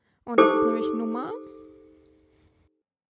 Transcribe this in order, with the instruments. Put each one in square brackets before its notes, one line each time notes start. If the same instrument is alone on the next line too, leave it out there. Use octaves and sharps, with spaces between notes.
[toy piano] D#4 G4 A4 C5 D6